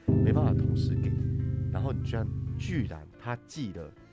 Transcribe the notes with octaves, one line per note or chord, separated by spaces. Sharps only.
G#1 E2 G#2 C3